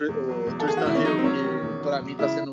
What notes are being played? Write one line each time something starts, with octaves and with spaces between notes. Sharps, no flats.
E2
F#3
E2
A4
D#3 G#4
F#4
E2 E4
C#4
F#3 D#4
C4
E2 C#4
D#3
E2
F#3
E2
C#3 E4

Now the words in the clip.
o Tristan Hill, que para mim tá sendo